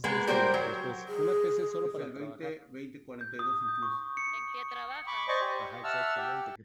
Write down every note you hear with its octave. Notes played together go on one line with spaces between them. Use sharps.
G#3 A#3 B3
G3 G4 A#4 C5
F#3
G#4
G6
D#6
G6
C#6
C#7
B5 C#6 D6
C5 D5 D#5 G#5 C#6 D6
G4
E5 F#5 A5 E6 F6
G4